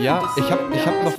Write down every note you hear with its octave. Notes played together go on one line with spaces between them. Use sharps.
B5
D#6
C#4
C5
D#4
G4